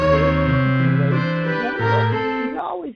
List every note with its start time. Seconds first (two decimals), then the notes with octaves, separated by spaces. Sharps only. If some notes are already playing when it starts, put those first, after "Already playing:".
Already playing: D#2 C#5
0.13 C4
0.46 C3
0.79 E3
1.12 D4 C5
1.46 G4 B4
1.78 A2 A#4
2.12 C4 A4